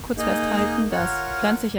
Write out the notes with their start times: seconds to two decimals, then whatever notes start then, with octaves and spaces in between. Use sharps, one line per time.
0.17 A#3 D#4 G#4 D#5
0.91 F4 A#4 C#5 F#5